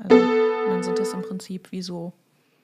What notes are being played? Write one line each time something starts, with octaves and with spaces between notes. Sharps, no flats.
B3 A4